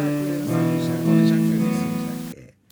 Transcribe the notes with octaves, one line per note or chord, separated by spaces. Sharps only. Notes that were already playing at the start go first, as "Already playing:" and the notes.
Already playing: D3
B2 E3
E3 A3
F#3 B3